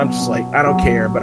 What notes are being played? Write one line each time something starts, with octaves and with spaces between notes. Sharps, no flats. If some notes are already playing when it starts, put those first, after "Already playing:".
Already playing: B2 F#3
B2
F#3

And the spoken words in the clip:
I'm just like, I don't care. But